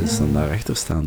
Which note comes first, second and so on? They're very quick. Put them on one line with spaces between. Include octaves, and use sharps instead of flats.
A3 A#3 A2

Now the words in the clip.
en Standaard achter staan.